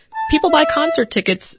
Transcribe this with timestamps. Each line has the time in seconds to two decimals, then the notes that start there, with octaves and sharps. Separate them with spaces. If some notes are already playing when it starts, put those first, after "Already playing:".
0.13 A5
0.48 E5